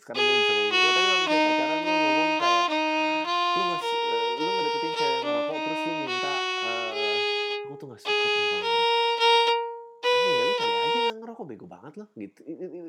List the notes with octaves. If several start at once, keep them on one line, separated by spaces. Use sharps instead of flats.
G#4
F#4
D#4
D#4
F4
D#4
F4
A#4
A#4
A#4
D4
D#4
F#4
G#4
G#4
A#4
A#4
B4
A#4